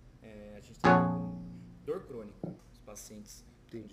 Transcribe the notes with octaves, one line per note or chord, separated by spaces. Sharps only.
A#1 F2 G#4 A4 C#5 F#5